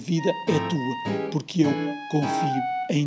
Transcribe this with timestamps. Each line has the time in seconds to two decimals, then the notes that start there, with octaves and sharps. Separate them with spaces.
0.17 A#5
0.46 G#2 F3 A3 C4 E4 A#5
0.76 A#5
1.05 E3 G#3 C#4 E4 G4
1.64 E3 A3 D4 G#5
2.22 D#3 G#3 C#4 E4 G5
2.51 F#5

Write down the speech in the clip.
vida é tua, porque eu confio em